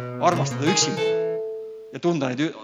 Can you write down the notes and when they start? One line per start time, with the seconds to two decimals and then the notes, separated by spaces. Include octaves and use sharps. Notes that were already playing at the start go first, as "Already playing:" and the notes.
Already playing: B2
0.32 B2
0.36 C#3
0.51 B2
0.67 D#3 G#4
0.82 D#3
0.97 E3 A4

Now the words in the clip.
armastada üksinda ja tunda neid,